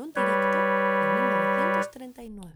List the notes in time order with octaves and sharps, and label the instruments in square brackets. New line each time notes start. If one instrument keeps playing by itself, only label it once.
[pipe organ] G3 B4 C#5